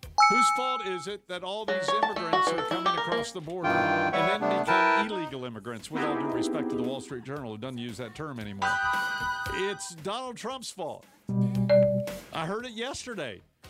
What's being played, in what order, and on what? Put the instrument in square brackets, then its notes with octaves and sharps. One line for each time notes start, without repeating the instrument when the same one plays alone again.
[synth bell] G#5 E6 C#7
[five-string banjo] F#3
C#5
A5
A3
F#4
E3
A4
E4
G4
A#4
A#3
[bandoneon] G2 D#3 E3 F4 G5
G3 B4 C#5 E5 F#5 C#6
C3 A3 B3 D4
E4 A#4 B4 G5 A5
D#4
[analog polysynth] B3 C4 D#4 E4 G4 G#4
[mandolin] G4 [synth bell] B5 D#6 G6 [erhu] F#6
[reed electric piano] B2 G3
[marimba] D5